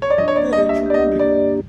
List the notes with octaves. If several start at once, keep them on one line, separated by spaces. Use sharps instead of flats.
C#5
D5
D4 D#5
C#5
A#3 D5
G4 D#5
D4 E5
G4 D5
D#5
D4
A#3 D5
G4